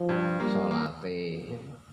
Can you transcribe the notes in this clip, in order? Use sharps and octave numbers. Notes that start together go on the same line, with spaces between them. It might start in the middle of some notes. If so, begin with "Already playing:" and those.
Already playing: F3
G2
G3 A#3
A#3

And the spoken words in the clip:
salate.